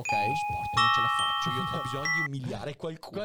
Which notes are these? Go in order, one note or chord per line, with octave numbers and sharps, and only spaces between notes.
G#5 D#7
C#6 D6 E6 A#6 E7 G7
G7
B6